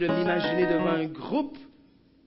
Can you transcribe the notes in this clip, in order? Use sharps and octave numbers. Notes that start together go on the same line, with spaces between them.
G#3 C#4
G#3
B3 D#4
D#4
F#3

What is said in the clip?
de m'imaginer devant un groupe